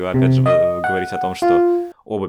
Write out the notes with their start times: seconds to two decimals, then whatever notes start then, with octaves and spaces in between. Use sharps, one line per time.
0.14 C3
0.46 D#5
0.84 F#5
1.42 F4